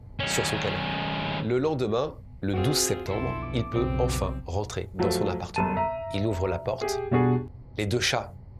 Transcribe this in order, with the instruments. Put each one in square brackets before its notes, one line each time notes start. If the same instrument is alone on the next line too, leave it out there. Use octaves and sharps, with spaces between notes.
[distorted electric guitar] D#3 C#4
[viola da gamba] C4 F4 G#4 [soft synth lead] F#4
[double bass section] B1 F2 B2 [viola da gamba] D3 E4 A4 [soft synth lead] C6
[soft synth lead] D6
[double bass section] B1 F2 C#3 [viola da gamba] C4
[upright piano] F3 F#3 A3
[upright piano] G1 F#2 D#7 [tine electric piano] A5
[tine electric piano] E5 [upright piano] A#5
[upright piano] G4 G#4
[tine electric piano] B2 B3 F#4 [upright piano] G3 D4 G#4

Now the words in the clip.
sur son canapé. Le lendemain, le 12 septembre, il peut enfin rentrer dans son appartement. Il ouvre la porte les deux chats